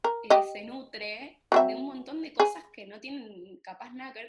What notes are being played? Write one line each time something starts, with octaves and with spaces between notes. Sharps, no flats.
A#4
G4 D#5
F#3 C4 E5
G#4